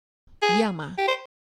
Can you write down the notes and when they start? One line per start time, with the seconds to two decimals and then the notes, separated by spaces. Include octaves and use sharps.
0.42 G#4
0.98 G4
1.08 C5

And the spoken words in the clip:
一样嘛，